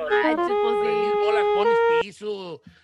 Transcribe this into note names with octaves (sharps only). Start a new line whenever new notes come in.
G#4
D#4
F4
G#4
A#4